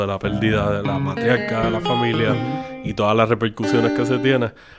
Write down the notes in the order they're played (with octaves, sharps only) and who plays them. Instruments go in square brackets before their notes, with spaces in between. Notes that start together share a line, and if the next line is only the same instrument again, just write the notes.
[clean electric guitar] C2
D#2
C#3
A#3
G#3
F3
G#4
D#3
C4
[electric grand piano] D4 G4